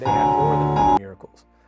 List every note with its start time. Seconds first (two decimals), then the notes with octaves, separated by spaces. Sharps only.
0.05 D2 D3 F#3 G#5 A#5
0.40 D2 D3 F#3
0.76 D3 F#3 G#5 A#5